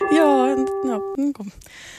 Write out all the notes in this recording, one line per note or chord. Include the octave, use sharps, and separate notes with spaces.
G4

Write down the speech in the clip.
Joo, no, niin kuin,